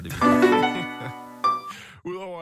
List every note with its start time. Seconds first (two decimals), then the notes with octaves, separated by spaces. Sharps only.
0.21 B2 B3 D4 D6
0.32 E5
0.42 F#4
0.52 A4
0.63 F#5
1.44 D6